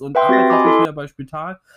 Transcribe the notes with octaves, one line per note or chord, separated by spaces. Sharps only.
B4 E5 G5 C6
C4 F#4 G4 A6 A#6
D#5 G#5 B5 C6 D6
E4 A4 C6